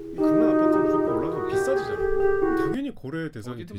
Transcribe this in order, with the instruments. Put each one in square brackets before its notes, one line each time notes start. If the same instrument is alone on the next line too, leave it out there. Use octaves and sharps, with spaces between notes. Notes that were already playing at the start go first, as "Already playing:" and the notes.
Already playing: [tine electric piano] E4 G#4
[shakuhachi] D#4 [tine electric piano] G4
[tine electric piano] F#4
F4
G4
G#4
[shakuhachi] E4 [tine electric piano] A#4
[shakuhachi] F#4
G4
G#4
G#4
[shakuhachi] G4 [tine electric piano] A4
[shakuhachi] G4 [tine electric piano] G#4
[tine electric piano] E4 [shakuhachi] F#4